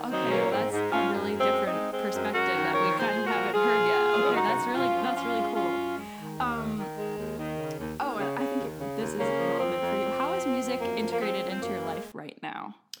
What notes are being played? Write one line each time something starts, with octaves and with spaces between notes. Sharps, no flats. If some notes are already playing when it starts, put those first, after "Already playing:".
Already playing: D#3
F#3 C4 D#4
G#2 A#3 C#4
G#2 C4
G#2
G#2 C#4 F4
F#2
G#3
C4
G#3
C4 D#4
G#3
G#3 C4
F#2
F#2 F#4 A#4
D#3
F3 A#4 C#5
A#2
G#4 C5
A#2
F#4 A#4
F3
F3 F4 G#4
A#2
A#2
G#3
F#2 D#4 F#4
F#2
F#2 C#4 F4
F3
F#2 C#4 F4
G#3
F#2 C#4 F4
F#2
G#3
D#3
D#2
D#3
D#3
G#3
D#2
D#3
C#3
D#2
D#2
C#3
C#3
D#2
C#3
D#2
C#3 A#3 C#4
F3
F2 C4
F2
F2
F3
F2
F2
F#2 A#3
F3
A#3
G#3 C4
F3
C4
F#2 A#3
G#3